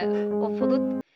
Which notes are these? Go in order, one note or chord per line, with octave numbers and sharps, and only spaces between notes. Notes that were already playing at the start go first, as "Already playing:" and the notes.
G#3
G#3
C4